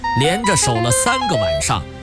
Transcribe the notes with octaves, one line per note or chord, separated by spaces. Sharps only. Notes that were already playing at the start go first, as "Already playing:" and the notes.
A#5
F#5
B5
G#4
F4
C5
C6
G#5
E5